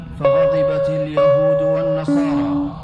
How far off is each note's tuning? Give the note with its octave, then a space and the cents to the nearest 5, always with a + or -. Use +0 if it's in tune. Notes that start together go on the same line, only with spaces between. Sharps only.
C#5 -5
C#5 +25
D4 -45